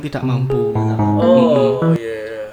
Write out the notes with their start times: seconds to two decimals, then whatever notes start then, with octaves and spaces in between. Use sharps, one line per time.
0.23 C3
0.50 G#4
0.75 A2
0.99 G#2
1.22 A#3
1.56 G#4
1.82 E3